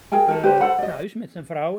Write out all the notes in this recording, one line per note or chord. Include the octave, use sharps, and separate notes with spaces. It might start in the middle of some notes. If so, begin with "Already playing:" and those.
G#4 A#4 G5 G#5
A4 A#4
G4 B4 C5
A4 C5 F#5 B5
D5 D#5